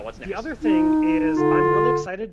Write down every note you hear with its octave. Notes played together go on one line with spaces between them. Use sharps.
D#4
D3 F4